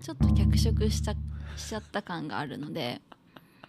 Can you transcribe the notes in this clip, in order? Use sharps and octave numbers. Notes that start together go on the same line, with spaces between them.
D2 G#2